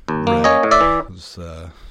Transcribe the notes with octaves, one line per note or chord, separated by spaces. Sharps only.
D#2
A#3
C#4 C#5 D#5
A2
D5 E5
E3